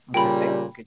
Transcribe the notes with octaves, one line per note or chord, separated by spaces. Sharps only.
A#2 C#3 G3 G5 B5